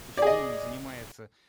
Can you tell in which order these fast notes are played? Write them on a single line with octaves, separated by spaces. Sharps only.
D5 G#4 D#5